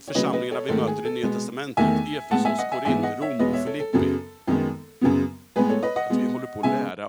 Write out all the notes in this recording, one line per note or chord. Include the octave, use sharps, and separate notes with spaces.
C#5
C#3 F#3 A3 B4 D#5
B4 D#5
A4 C#5
G#2 D#3 A3 A4
G#4
A4
B2 G#3 B3
E2 D#3 A3 E5 G#5
A2 G#3 B3 F#5 A5
E5 G#5
D#5 F#5
E5 G#5
G#2 E3 B3 E5 G#5
D#5 F#5
C#5 E5
E2 B2 G#3 B3 B4 D#5
C#5 E5
A4 C#5
A4
F#2 C#3 F#3 B3 A4
F#2 D#3 G#3 B3
F#2 C#3 F#3 B3
A2 G#3 B3 G#4 B4
A4 C#5
B4 D#5
D#5 F#5
B2 G#3 B3
C#3 G#3 B3 E5 G#5